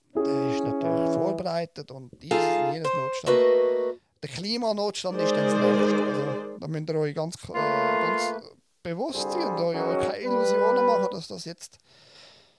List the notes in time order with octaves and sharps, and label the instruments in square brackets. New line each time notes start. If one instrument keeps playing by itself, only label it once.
[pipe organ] C#4 [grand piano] E4 G#4
[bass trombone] E3
[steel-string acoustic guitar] D#4 F4 G#4 A4 F5
C5
A3 A#3 F#4 B4 D#5
[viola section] D#3 G#3 G#4 C5 D5
[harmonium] A3 A#3 B4 [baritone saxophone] F4
[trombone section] C2 D3 G3 F4 G#4 C5
D#3 F#3 C#4 D#4 F#4 G#4
G3 B4